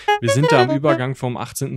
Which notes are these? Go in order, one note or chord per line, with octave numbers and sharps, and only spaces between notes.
G#4
C#5
B4
A#4
F#4
D#4
E4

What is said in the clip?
Wir sind da am Übergang vom 18.